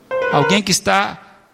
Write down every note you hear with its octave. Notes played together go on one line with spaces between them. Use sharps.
C5
B4
A#4
B4